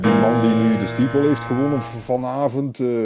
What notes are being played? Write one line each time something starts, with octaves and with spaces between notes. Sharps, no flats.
A#2 E3 A#3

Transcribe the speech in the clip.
die man die nu de stiepel heeft gewonnen vanavond, eh,